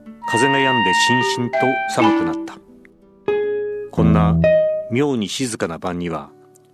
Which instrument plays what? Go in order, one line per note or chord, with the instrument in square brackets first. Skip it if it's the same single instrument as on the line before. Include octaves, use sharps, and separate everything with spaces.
[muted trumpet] A#5
[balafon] G4
[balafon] E5 [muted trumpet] G5
[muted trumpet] D4 [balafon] E4 G#5 B5
[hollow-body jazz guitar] G#4
E2
D#5